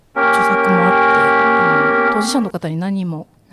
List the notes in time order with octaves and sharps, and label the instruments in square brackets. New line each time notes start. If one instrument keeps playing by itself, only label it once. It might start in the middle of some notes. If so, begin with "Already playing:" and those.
[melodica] A#3 C#4 G4 A#4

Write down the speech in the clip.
著作もあって、うん、あの当事者の方に何も